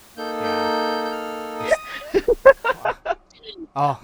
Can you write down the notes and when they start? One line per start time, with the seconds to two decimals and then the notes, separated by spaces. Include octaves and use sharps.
0.17 A#3 D#4 A4 G6
0.44 G6
1.05 G6
1.11 F6
1.59 D#6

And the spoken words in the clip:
yeah. Oh,